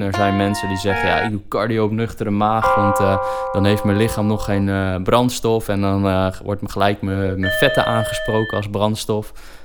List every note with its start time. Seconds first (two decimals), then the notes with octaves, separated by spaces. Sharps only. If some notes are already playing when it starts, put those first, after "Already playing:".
0.14 F4
0.51 A#5
0.89 A#3 A#4 F#5 G#5
2.62 C5 G5 B5 C6 D6 F6
7.09 B4
7.43 D#5 A6 G7